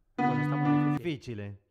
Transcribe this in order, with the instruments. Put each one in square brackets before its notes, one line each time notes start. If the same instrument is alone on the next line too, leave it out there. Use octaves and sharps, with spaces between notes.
[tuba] D3 [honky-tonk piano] B3
[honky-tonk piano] D4